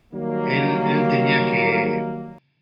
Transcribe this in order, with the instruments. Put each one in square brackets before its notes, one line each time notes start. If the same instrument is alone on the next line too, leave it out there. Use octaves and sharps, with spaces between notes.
[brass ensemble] D#3 F#3 G3 A#3